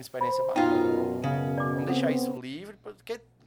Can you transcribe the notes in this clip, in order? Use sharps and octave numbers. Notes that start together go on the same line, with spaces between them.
C5 B5
F#2 B2 D#4 F4 F5 G5
C#3
D5 D6
B3 C4 A4 F#5